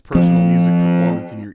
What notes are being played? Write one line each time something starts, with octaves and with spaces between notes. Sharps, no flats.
F3 C4